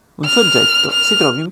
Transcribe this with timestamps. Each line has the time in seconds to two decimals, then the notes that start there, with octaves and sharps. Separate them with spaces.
0.26 F6
0.92 F6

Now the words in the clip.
un soggetto si trovi in